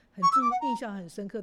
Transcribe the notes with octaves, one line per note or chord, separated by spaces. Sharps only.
C#6
E6
D6
F#5
A#5